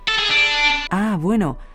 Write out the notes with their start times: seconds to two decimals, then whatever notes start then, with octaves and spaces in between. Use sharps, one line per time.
0.08 A4
0.19 G#4
0.30 D4